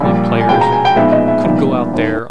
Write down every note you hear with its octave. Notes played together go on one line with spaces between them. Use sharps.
A#1 A#2 G3
G#5
C#2 B2 G#3 G5
A#5
G#5
G5
A#1 A#2 G#3 B3 D#4 E5
D#5
E5
A#1 A#2 G3 B3 D#4
E1 D#2 D#3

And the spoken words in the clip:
league players could go out there